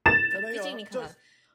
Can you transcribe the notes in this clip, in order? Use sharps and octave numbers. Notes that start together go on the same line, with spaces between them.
A6 E7